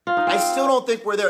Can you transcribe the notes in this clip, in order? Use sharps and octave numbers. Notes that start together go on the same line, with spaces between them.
F4
D#4
C4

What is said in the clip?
I still don't think we're there.